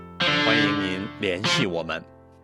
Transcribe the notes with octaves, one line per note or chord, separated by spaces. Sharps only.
F3
D3
F3